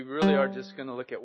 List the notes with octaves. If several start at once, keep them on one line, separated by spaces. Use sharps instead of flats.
G3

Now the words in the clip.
really are just going to look at